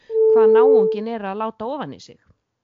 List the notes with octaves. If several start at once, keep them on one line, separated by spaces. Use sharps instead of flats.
A4